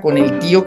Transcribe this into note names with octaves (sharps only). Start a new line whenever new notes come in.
C5
G2 D4 D5
G2